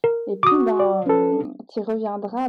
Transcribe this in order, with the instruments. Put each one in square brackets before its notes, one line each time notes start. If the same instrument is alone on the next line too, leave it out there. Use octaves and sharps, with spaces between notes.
[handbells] A#4
[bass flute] F#4 [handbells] D6 D#6
[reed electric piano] D5
[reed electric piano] C#4 A4 [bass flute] B4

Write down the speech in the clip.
et puis, ben, tu y reviendras.